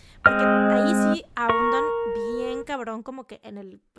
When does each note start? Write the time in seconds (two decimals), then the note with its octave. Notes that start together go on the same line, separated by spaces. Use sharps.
0.26 G#3 C4 D#5 F6
1.49 A#4 C#6